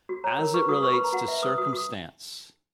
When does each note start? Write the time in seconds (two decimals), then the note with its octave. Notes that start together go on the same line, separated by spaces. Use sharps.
0.09 F#4
0.24 C#5 A#5
0.39 A#4
0.54 B4 C#6
0.68 F#4 D#6
0.83 B4 C#6
0.93 B4 B5
1.04 A#5
1.13 F#4 F#5
1.27 B4 E5
1.42 B4 D#6
1.58 F#4 D#6
1.72 F#4 D#6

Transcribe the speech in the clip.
as it relates to circumstance